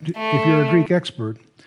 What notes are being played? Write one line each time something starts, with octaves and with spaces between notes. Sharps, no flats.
A3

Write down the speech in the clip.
if you're a Greek expert,